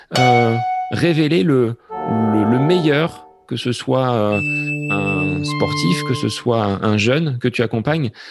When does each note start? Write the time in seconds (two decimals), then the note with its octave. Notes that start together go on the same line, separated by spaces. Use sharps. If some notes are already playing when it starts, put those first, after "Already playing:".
0.16 F#5
1.91 D#2 F#3 A4
4.32 D3 E7
5.48 C6